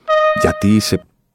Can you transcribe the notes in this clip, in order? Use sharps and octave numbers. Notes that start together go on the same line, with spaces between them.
D#5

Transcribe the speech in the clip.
Γιατί είσαι